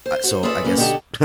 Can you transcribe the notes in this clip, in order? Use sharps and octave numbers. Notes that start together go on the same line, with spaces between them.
C5
F#4 C5
F4 G#4 B4 C#5 D5 E5
A#3 C#4 B4
B2 D3 G4 F#5 A5